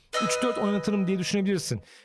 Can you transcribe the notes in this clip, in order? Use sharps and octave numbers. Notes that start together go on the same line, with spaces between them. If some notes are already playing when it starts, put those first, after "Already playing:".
B4 D#5 G#5 E6